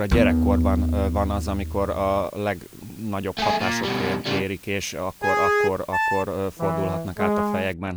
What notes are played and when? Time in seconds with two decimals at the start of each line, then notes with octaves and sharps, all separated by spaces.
0.11 D#2 B3
3.38 A3 G#4
3.61 A#2
3.83 B2 G3
4.26 C#3 G3
5.23 G#4
5.93 A5
6.59 E3
7.18 G#3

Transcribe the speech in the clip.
a gyerekkorban van az, amikor a legnagyobb hatások ér, érik, és akkor, akkor, akkor fordulhatnak át a fejekben,